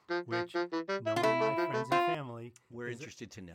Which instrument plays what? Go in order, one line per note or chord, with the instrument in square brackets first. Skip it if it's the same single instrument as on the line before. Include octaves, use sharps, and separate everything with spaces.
[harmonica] F3
F3
F3
E3
G3
E4
[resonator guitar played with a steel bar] F4
[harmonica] A3 [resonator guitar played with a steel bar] E4
[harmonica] A3
F3
A3
[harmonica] C4 [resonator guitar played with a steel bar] F4